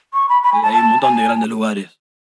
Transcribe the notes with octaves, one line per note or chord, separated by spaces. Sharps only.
C#6
B5
B5
G#5
A5
A5
G#5